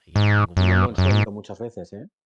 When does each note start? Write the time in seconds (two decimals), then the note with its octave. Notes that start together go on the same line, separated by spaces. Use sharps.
0.16 G#2
0.57 F#2
0.98 F#2
1.11 G#2